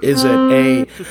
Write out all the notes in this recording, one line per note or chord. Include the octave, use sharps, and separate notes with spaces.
C4